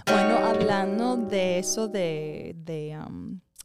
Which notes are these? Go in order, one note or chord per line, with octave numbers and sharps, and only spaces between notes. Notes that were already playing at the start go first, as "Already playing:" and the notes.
G3 D#4 F#4 C#5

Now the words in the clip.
Bueno, hablando de eso, de, de, um,